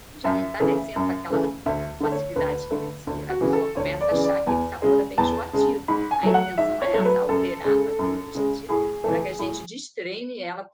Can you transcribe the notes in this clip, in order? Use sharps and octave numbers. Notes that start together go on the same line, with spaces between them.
F#2 E5
C#3 E3 A3
F#2
C#3 E3 A3
D2 E5
D3 A3
C#5
D2 B4
D3 A3
D2
F#4
C#3 E3
A4
D2 C#5
D5
C#3 E3
D5
E2 G#5
C#3 G#3
E2 A5
C#3 G#3
G#2 B5
G#5
F#3 A3
F#5
G#2 E5
C#5
F#3 A3
B4
F#2 A4
C#3 G#3
F#2
C#3 G#3
A2 G#4
E3 A3
A2